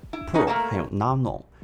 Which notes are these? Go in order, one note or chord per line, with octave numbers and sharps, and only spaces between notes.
E4
C#4 D#4 A#4 B4 C#5 D#5
A3 A#3 A#4 C#5 A5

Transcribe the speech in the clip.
Pro 还有 Nano。